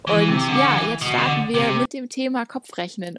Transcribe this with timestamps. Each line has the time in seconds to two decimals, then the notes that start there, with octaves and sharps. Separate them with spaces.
0.07 E3
0.28 C3
0.48 D3
0.70 E3
1.01 B2
1.18 D3
1.54 C3